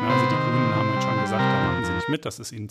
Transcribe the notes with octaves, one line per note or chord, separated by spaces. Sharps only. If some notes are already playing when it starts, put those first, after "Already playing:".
Already playing: B3
C3 C5
D#3
C3
C3
G3
G3
C3 A#4
F2
F2